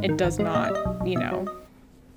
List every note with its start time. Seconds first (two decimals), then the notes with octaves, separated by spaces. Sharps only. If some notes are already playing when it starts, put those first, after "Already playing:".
Already playing: G#2
0.09 D#3
0.24 G#1
0.39 G#3
0.55 A#2 D#5
0.65 E5
0.70 G3
0.75 D#5
0.85 B1
1.01 B1
1.16 B2 E5
1.31 F#3
1.47 D#5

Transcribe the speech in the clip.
It does not you know